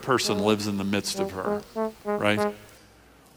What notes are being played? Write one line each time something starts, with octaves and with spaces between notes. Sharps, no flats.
G#3
G3
G#3
A3
G#3
G#3